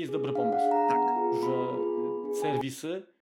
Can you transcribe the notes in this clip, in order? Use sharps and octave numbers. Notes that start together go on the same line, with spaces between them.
G#4
D4 F5
F#5
G#4
A#5
B3
F4 G#4
B3 B5
F4 G#4
B3
D4 G#4
G#5